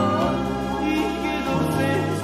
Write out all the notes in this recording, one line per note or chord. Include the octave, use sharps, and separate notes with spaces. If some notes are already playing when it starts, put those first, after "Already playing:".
Already playing: A#2 G3 C4 G5
G#5
D#3 A#3 A#5
G#5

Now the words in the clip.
いいけど切